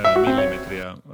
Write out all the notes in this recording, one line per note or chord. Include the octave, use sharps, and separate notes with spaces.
E5
F#4
C4
C#5